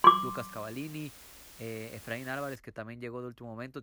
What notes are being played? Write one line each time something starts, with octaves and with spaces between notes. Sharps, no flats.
C6 D6